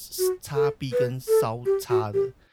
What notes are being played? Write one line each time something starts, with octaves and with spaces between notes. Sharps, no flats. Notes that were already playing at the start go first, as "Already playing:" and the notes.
F#4
A4
B4
A4
G4
F#4
G4